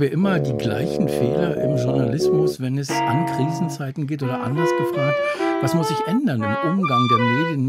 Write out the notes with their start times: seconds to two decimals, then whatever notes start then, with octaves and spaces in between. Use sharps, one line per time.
0.23 D2
1.55 B1 D#5
1.86 C#2
2.19 D2 F#4
2.89 C#3 E4 A#4 E5 F5 A#5
4.23 B3
4.55 F4 B4
4.95 D5
5.38 E4 G4
5.80 A4
6.40 C#4
6.83 D6
7.17 B4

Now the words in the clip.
wir immer die gleichen Fehler im Journalismus, wenn es an Krisenzeiten geht oder anders gefragt, was muss sich ändern im Umgang der Medien